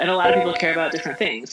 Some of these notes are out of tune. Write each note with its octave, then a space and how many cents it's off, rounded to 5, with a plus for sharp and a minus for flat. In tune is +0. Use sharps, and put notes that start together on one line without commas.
B4 +0 F5 +15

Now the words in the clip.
And a lot of people care about different things.